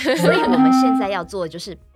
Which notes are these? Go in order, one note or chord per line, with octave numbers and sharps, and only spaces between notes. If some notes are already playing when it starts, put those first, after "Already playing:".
F3
A#4
D#4
B3
C4